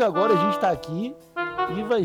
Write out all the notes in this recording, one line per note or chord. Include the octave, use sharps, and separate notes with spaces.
E3 D4
D#3 F4
F#4